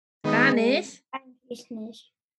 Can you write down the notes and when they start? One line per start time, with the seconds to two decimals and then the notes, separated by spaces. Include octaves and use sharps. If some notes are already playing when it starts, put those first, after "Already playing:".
0.24 D#3 G#3 B3 D#4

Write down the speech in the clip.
Gar nicht? Eigentlich nicht.